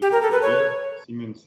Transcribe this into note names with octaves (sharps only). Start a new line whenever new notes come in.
G4
A#4
A4
B4
C#5